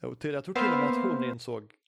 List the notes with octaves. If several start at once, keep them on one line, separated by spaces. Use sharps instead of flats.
A#3 B3 C5 E5 F5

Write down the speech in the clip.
jag tror till och med att hon insåg